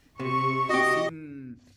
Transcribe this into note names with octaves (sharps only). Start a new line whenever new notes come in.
C3 C#6
F#4 G4 D#5